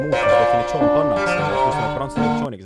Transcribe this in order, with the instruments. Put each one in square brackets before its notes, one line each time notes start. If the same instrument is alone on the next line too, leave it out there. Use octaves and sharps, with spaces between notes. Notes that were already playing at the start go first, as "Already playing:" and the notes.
Already playing: [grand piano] C5
[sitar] A#2 [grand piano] C5
[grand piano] D5
[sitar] A#2 [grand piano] C5
[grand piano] D4
[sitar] G3
F3
D3
C3
D3
[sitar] D3 [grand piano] A#3